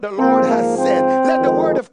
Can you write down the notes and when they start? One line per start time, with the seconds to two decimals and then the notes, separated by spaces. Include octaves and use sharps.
0.18 G#2 F3 A#3 C4
0.48 A#3
0.78 C4
1.38 F2 D#3 G#3